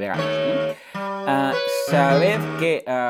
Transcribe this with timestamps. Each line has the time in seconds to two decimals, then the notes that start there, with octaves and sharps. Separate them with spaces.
0.14 D#2 A3 C#5
0.94 G3
1.52 B4 C#5
1.88 C#3 E3
2.09 E2 G#4
2.34 D#2